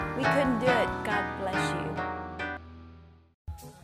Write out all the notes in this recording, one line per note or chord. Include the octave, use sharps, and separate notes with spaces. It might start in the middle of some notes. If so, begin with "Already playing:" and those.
Already playing: D#3 G3 A#3 D4 F4
E3 A3 C#4 F#4
B2 F#3 B3 E4 A4
B3 D#4 G#4
D#3 G#3 B3 D4 F4
D#3 F#3 A#3
B3 D4 G4